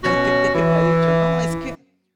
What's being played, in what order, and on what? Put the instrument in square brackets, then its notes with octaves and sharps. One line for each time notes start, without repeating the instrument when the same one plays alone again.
[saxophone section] B2 C#4 F#4
E3